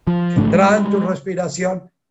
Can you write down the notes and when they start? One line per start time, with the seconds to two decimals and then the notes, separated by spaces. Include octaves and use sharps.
0.07 F3
0.38 A1 G#2 A3 D4
0.54 G3 G#3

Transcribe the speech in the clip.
entrada en tu respiración,